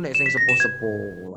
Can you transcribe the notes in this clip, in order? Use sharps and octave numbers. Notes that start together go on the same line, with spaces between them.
E7
B6
A#6
E7
G#6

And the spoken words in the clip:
nek sing sepuh-sepuh.